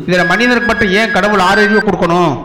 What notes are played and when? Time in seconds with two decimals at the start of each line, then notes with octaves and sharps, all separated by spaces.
0.17 G#6
1.46 G6